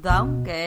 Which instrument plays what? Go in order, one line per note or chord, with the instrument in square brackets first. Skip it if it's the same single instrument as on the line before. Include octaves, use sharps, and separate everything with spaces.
[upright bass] B2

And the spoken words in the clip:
Down, que